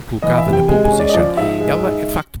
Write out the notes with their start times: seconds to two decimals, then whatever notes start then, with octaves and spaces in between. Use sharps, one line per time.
0.22 E3 D#5
0.38 E5
0.46 C3
0.53 G5
0.68 G#3 G#5
0.84 G#5
0.92 C#4
0.99 D5
1.09 D#5
1.14 F3 D5
1.37 G#2 E5
1.60 G#3
1.83 G#2